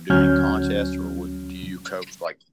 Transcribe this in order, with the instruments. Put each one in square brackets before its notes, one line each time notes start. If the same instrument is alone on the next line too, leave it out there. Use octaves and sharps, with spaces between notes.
[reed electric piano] D2 F#3 C#4 F6 G6 G#6